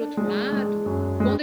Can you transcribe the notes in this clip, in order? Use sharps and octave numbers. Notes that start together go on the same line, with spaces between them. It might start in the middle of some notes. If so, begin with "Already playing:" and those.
Already playing: D4
G#3
G#3
F#2
G#3